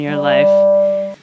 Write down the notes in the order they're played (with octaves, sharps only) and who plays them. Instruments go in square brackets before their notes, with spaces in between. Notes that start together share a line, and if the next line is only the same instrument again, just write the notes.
[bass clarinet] G3